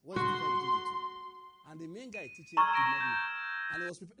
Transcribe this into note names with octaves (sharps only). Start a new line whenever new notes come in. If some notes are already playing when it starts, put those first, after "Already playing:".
F#4 C6
D#7
A#5 C#6 E6 F6 G#6
A#6 D7 E7
G6